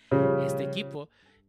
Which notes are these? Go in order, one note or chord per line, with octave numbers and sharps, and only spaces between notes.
C#3 F3 G3